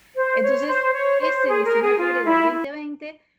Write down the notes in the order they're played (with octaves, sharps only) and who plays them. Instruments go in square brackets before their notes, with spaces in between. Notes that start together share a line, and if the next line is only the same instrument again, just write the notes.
[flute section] C5
C#5
C5
C#5
C5
G#4
A#4
G#4
F4
E4